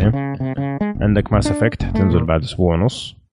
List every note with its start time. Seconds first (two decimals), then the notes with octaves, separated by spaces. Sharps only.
0.01 D1
0.13 C#3
0.40 C3
0.58 C#3
0.81 G#3
0.95 E1
1.33 B1
1.45 D4
1.80 F1
1.95 A3
2.11 A#2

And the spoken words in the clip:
فاهم عندك Mass Effect حتنزل بعد أسبوع ونص